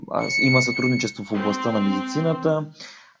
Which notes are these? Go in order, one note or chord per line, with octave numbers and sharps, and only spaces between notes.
C#7
C4